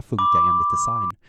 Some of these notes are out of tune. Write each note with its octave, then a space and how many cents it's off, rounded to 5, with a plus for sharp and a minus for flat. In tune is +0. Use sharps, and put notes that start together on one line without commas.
B5 +0 D6 +0